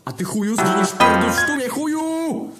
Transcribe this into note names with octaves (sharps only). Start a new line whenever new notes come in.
D3 D#3 F#3 G3 E4
F2 F4 B4 D#5 G5
G#6